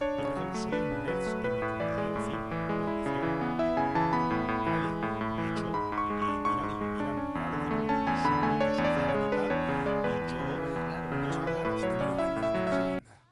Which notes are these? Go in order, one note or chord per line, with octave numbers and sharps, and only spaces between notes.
D4 C#5
C#3
C#5
F#3
A3
D4 B4
C#3
F#3 B4
A3
A2 B4
A2
E3 D5
G#3
A2
A2
E3
G#3
E4
C#3
E3
B3
E4 E5
C#3 G#5
E3 A5
B3 B5
A2
A2
E3
G#3
A2
A2
E3
G#3
G#2 B5
G#2
C#6
G#3
C#6
D4
G#2 C#6
G#2
G#3
D4
C#4
E2
D3
A3
C#4 A5
E2 G#5
D3 B5
A3 G#5
D4 C#5
E2
D5
C#3
C#5
G#3
D4 B4
E2 C#5
C#3
G#3 D5
E2 B4
E2
C#3
E3
E2
E2
C#3
E3
E4 B4
A2 B4
F#3 C#5
C#4 D5
E4 E5
A2
E5
F#3
E5
C#4